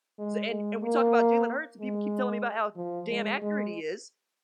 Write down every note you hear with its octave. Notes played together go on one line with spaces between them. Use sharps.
G#3
G#3
A#3
G#3
F3
G#3
G#3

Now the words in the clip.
So, and and we talk about Jalen Hurts, and people keep telling me about how damn accurate he is.